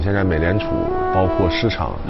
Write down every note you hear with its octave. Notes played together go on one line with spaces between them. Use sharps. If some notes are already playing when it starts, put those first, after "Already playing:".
E4
F#4
E4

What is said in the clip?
现在美联储包括市场，